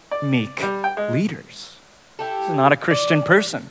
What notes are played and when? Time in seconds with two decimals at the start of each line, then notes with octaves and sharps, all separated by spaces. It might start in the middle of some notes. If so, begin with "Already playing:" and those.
0.11 D5
0.63 G3
0.84 G5
0.97 G#3
2.19 E4 G4 A4
2.90 D5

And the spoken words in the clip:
meek leaders. This is not a Christian person.